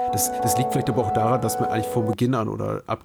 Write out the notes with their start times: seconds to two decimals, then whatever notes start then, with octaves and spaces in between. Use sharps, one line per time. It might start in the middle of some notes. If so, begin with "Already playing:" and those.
Already playing: B3 B4 E5
0.09 A3 C#4
0.24 B2 F#5
0.39 A3 C#4
0.54 G#2
0.70 D#3 G#3
0.85 G#2 E5
0.94 F#5
1.00 D#3 G#3 E5
1.16 A2
1.31 G#3 B3
1.46 A2 F#5
1.61 G#3 B3
1.76 F#2
1.92 D#3 F#3 B3